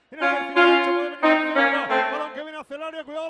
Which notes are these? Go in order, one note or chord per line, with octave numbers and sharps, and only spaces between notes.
C#4 F4
C#4 F4
C4 D#4
A#3 C#4
A3 C4